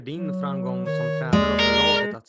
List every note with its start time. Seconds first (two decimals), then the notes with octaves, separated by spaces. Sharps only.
0.16 F#3
0.86 D#3 C#5
1.33 D#2 G#3 D5
1.59 A#4